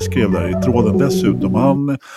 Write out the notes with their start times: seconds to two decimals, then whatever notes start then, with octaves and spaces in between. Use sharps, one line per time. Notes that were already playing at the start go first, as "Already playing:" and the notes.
0.01 F#2 A4
0.15 F#3 B5
0.32 F#2 A5
0.42 D5
0.47 F#3
0.53 E5
0.62 F#2 D5
0.73 B4
0.78 F#3
0.84 A4
0.94 F#3 F#4
1.09 F#3 F#4
1.25 B2 D4
1.41 F#3 D4
1.56 E4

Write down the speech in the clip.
skrev där i tråden dessutom. Han,